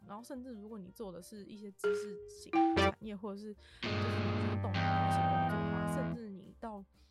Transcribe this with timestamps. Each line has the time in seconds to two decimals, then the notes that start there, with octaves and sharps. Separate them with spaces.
1.84 G#4
2.53 E4 G5
2.76 F2 G3 D5
3.84 G2 A#2 G#3
4.75 E2 C4 D#4 G5
5.50 G#3